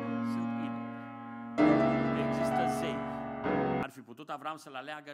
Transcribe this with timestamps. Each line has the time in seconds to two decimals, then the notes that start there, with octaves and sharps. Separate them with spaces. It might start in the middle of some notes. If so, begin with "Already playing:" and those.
Already playing: A#2 A#3 C#4
1.58 C#2 C#3 E3 A#3 D4 E5
1.68 D5
1.80 E5
2.05 E5
2.40 E5
2.51 F#5
3.44 C#2 C#3 F#3 B3